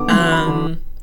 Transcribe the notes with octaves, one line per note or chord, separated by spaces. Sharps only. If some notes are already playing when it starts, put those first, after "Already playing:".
Already playing: D3 B3 D6
C6
F#3
B5
D3